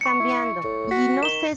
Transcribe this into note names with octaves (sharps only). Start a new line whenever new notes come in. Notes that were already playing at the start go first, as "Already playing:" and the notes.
C#6 C#7
E4
A2
F#4 B6
D#3 E7 G7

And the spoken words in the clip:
cambiando y no sé